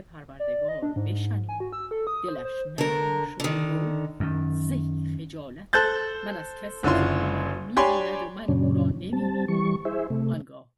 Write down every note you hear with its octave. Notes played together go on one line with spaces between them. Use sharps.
D5
D#5
D4
G#2
G#5
F#4
E6
A4
D#6
C5
C5
D3 A#4
D3 D#3
F#2 D#3
A4 C5 F#6 G6 A6
F#1 D3 C#4 E4 F4 C6
D4 G4 C#5 G#5 B5 C6
F#2 A#2 C#3 F#3 C#4 D4
G3 C4 A5
E3 G3 C#6
E4 G#4 C5 E5
C3 A3